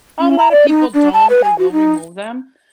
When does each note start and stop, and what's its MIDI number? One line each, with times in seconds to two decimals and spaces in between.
0.20 0.36 61
0.39 0.48 82
0.52 0.66 74
0.69 0.85 63
0.94 1.09 62
1.14 1.26 81
1.30 1.42 71
1.44 1.57 80
1.59 1.70 66
1.72 1.93 63